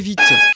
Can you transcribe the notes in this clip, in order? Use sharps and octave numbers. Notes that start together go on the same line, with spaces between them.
G#5